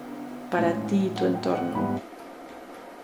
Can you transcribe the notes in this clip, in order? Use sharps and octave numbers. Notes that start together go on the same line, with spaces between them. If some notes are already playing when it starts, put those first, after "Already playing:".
Already playing: D3 B3
A2 E3 G#3 C#4
F#5
G5
F#5
G#2 E3 G3 B3 B5